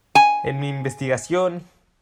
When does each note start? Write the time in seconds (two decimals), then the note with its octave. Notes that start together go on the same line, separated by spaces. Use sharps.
0.15 G#5